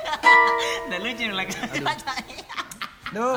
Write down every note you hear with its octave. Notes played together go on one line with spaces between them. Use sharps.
E4 A#4 D5 B5